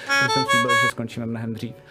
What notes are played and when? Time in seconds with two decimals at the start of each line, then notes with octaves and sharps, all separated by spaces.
0.09 C#4
0.28 A4
0.48 C#5
0.68 C#5